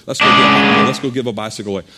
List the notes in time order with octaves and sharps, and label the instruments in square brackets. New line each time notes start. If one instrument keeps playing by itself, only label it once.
[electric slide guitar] C#3 G#3 D4